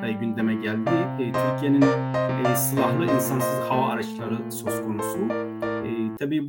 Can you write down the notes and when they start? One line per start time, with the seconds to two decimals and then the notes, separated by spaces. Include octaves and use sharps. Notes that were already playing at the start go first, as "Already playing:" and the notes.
Already playing: G3
0.39 A2
0.86 C3 D5 F5
1.34 C3 C5 D#5
1.81 C3 A#4 D5
2.14 C5 D#5
2.29 C3
2.45 D5 F5
2.77 A#2 C5 D#5
3.08 C5 D#5
3.25 A#2
3.40 C5 D#5
3.72 A3
4.19 A#2
4.66 A2 A#4 D5
4.99 A4 C5
5.14 A2
5.30 A#4 D5
5.62 A2 A#4 D5